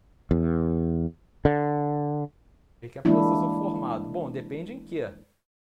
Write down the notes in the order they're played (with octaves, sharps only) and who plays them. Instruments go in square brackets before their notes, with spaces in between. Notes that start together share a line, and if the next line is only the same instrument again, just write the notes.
[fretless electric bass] E2
D3
[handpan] E3 G3 G#3 A#3 D4 E4